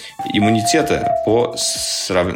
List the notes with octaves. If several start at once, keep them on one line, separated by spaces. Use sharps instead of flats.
G5
F5
F5
F5
E5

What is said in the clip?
иммунитета по, срав...